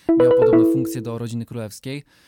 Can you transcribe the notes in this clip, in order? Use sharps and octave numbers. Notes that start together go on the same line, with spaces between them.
E4
B4
B4
A4
E4